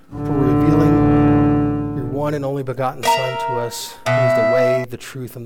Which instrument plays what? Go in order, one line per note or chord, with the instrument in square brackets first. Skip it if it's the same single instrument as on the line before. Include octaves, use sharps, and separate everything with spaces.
[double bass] A1 D3
[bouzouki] A#4 E5 A#5
[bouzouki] B2 [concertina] E5